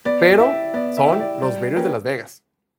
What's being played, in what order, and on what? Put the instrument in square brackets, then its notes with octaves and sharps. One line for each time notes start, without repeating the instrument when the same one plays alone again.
[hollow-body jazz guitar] B3 [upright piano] D5
[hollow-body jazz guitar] E4 G4 [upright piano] E5
[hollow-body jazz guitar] B3 [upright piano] D5
[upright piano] E5
[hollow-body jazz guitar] E4 G4
[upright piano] D5
[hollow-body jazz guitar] G3 [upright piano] D5
[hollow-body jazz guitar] A#3 C#4 G4 [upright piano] B4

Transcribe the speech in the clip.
pero son los Raiders de Las Vegas.